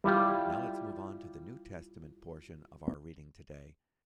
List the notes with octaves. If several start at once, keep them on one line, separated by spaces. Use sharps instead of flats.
G3 E4 F4 G4